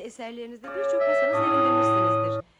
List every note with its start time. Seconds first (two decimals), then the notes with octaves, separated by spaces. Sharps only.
0.64 C#3 D5
1.00 E5
1.33 A2 C#3 C#4 D4 D#6